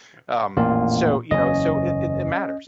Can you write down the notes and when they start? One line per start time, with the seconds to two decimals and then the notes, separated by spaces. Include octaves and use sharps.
0.57 A1 F2 A#2 A#3 F4
1.31 F#1 E2 C#4 D#5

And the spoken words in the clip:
Um, so you know, so it, it, it, matters.